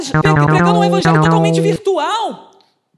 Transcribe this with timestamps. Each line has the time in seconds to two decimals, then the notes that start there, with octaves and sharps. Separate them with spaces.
0.14 D#3
0.25 D#3
0.36 D3
0.48 D#3
0.59 F3
1.05 E3
1.14 D#3
1.25 E3